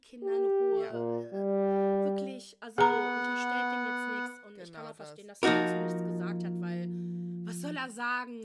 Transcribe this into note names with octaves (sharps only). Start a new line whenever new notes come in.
G4
A#2
G3
B3 G#4 F#5 A#5
F3 A#3 D#4 F#4 A#4